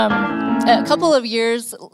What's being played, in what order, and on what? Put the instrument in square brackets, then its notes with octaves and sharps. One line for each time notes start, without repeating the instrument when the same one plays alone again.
[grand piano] E3 [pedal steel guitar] A#3 D4
[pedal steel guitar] D4
[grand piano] A2 [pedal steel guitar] A3 C#4
[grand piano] A#3
A2
E3